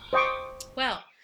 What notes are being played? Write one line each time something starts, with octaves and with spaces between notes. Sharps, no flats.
C5 D#5 G5 C#6 D6